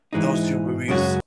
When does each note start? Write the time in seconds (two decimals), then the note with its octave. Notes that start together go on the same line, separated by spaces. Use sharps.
0.13 G#2 E3 G#3 D#4
0.88 F#2 C#3 G#3 C#4 F#4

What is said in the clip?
those two movies